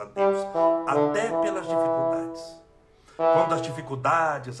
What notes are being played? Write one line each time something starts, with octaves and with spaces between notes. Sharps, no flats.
G3
E3
D3
E3
E3
E3